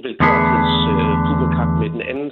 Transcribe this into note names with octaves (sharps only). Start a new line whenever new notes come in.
E2 D3 A3 G#4 B4